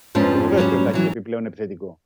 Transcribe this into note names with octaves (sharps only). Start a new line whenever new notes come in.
F2 G#2 F3 B3 C#4 D4
F#3 G3 B3 C#4
E3 F#3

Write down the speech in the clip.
Και βεβαίως πρέπει να έχει και επιπλέον επιθετικό.